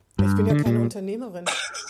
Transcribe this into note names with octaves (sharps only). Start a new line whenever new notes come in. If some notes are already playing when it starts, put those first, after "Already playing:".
G2
D3
A#2